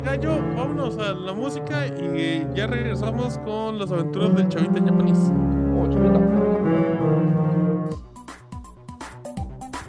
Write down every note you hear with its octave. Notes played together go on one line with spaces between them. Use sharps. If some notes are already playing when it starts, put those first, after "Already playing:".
Already playing: D2 C#3
D3 E3
D3
D3
D3
C#3
D2 C3
D3
D3
E3 F#3
F3 G3
C#2 C#3
F3 G3
F#3 G#3
E3 F#3
D#3 F3
D#3 F3